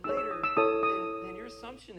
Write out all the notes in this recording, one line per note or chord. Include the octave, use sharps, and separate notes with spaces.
D#4 G#4 C#5 E6
E6
D#6
E6
E4 A4 C#5 D#6
D#6